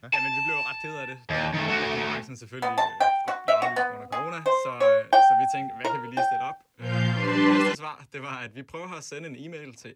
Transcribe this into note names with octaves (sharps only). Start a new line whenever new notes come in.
A5
D#2
D#3 A3
A3 F#4
B3
A5
G5
F#4
E5
F#4
B3
G#4
C5
C#5
G5
A#4
G5
A#2 F3 F5 G6
G3 D4 B4 A5 C6